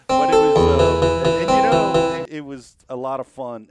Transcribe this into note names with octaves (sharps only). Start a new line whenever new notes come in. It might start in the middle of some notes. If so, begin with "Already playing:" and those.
C4
A4
E2
E3
E3
E3
C4
E3
E3